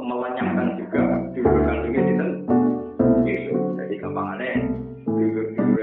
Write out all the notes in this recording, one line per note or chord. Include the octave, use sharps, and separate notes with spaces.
G2 F#3 B3 E4
C2 B2 F#3 C4 E4
D2 D3 A3 E4
D3 F#3 C4
E2 B2 A3 D4 F#4
C2 B2 A3 C4 E4
D3 F#3 C4 F#4
G2 D3 G3
C2 B2 A3
A2 E3 A3
B2 G3 D4